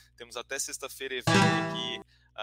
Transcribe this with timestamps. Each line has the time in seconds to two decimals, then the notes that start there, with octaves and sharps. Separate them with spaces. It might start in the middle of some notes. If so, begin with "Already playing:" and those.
1.27 E3
1.34 G3
1.42 E3